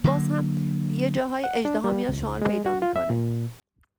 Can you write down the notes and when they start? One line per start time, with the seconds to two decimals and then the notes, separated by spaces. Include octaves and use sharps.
0.04 D3 F#3 A#3
1.44 F#5
1.65 D4
1.84 G3
2.09 C#2
2.42 G#3
2.66 F#4
2.82 F4
2.96 E5
3.10 A#2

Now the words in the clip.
باز هم یه جاهای اجدها میاد شما رو پیدا می‌کنه.